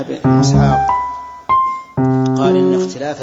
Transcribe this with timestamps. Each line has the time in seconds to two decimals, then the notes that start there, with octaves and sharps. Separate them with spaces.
0.24 C3
0.39 C#3
0.53 C#2
0.71 G5
0.89 B5
1.49 C6
1.97 C3
2.44 F#3